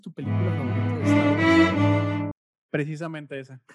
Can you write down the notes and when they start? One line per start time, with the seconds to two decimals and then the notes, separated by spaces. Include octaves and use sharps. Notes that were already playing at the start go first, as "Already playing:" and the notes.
0.23 G#2 E3 B3
0.62 G#2 E3
1.00 G#2 E3 D4
1.39 F#2 E3 E4
1.77 G#2 E3 D4